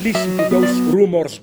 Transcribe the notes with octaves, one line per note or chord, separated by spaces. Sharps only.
F#3 E5
D#5
B3
D5